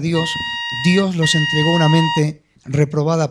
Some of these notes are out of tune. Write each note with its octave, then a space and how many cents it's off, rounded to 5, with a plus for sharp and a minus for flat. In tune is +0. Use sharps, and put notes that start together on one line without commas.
A#5 +20
A#5 +20